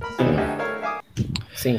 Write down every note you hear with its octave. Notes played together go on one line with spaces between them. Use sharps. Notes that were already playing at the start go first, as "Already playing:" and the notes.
A#4 B5
E3 B3 C4 D4 D#4
F#2 D3 G4 D#5 E5 F#5
A4 A#4 C#5 F5
E5 F5 G#5 D6 D#6